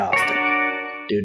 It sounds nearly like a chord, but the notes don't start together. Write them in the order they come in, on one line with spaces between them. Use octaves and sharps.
C#5 A#4 F#4 D5 D4